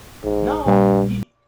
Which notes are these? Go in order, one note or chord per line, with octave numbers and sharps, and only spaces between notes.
A#1 G#2
G2 A#2 G3